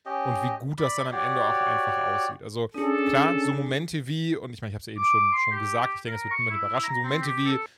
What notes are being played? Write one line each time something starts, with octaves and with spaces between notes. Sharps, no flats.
C#4 G4 D#5
D5 B5
F#4 G4 C#5 D5
C#4 D4 G#4 A4
D6
C6
G4
A#4
C#6
E4
A#5
C4
G4
A4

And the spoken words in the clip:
Und wie gut das dann am Ende auch einfach aussieht. Also klar, so Momente wie, und ich meine, ich habe es ja eben schon, schon gesagt, ich denke, es wird niemand überraschen, so Momente wie,